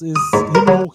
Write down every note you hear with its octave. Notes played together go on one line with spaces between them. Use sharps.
D#6
G#2
A#4
F#3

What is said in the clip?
ist himmelhoch